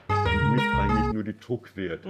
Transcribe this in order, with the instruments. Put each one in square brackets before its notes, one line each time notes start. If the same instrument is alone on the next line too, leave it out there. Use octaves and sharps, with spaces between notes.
[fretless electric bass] G2 [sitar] G#4
[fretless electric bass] D#2 [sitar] A#4
[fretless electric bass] C#3
[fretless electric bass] G#3 [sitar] A#4
[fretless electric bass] C2
[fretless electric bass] A#3 [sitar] G#4